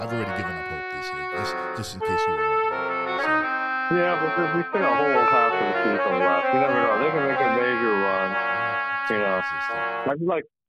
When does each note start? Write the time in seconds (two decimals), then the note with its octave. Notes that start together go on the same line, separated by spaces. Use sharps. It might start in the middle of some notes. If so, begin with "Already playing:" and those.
Already playing: A#2 F#3
0.09 F4
0.26 F#4
0.44 F#4
1.32 F2 D#3 F#3
2.01 A4
2.36 A4
2.70 F2 C3 F#3 A#4
2.89 A4
3.05 F#4
3.18 C#4
3.24 D#4
3.41 C4
4.11 A2 F#3
4.72 D#4
4.80 C#4
5.15 A4
5.50 F#2 C#3 F#3 F#4
5.74 F4
5.91 D#4
5.97 C#4
6.10 C4
6.19 C#4
6.43 C4
6.66 C#4
6.89 A#2 F#3 C4
7.13 C#4
7.27 C#4
7.36 C4
7.59 C#4
8.29 A#2 F#3
9.68 A#2 F#3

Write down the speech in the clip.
I've already given up hope this year, just just in case you were wondering. So yeah, but there's, we still got a whole half of the season left. You never know; they can make a major run. Yeah, you know, consistent. I feel like